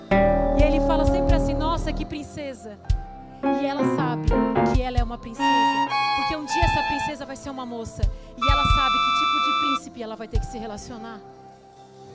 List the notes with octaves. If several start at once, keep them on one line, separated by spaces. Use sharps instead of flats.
D#1 G3 C#4
C#4 G#5
B2 C4
D#3
A3 C4 A#4
D2 A#3 F5
C#4 A#5
G#5 C#6
G#5 A5
D6 E6